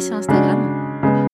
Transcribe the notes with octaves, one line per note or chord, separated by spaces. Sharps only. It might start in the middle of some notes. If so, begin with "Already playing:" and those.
Already playing: F#3 C#4
C#3 G#3 D4 F#4
C#3 G#3 B3